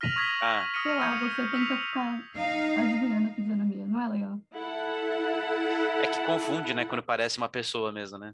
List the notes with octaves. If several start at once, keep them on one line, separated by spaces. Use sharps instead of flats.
F6 A#6 B6 D#7 F7 F#7
C#6 D#6 G#6 A#6 B6
D#6 F6 A#6 C#7 D#7
D#6 G6 G#6 C#7 D#7
E6 B6 F7
D#4 F5
E4 A4 F#5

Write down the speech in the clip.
Ah, Sei lá, você tenta ficar adivinhando a fisionomia. Não é legal. é que confunde, né? Quando parece uma pessoa mesmo, né?